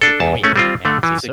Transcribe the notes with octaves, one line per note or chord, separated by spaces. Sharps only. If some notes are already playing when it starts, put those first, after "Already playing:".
D4 A4
E2 A5
A3 C#4
G3 C4 F4
D3 A3
E3